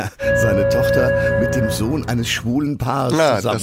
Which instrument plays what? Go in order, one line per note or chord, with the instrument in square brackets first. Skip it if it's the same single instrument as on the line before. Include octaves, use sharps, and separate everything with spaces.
[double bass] A#1 E2 [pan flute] C#5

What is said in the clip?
seine Tochter mit dem Sohn eines schwulen Paares Ja, zusammenkommt.